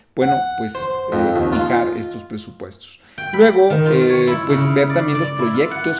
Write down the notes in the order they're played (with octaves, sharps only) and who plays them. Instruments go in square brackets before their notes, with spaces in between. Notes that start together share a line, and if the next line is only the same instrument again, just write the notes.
[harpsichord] F#5
C5
F2
D#2
F4
[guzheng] G5
B5
D#3
F4
C#5
E4
C#3
D5
D5
E4
F4
F#5